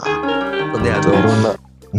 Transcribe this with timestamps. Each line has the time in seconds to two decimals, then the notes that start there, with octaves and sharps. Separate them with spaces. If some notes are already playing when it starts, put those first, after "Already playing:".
0.05 D#3 G#4
0.23 C#4
0.28 A#4
0.41 G3
0.53 G4
0.59 D#3
0.77 G3
0.94 D#3
1.12 C#4 F4
1.31 G3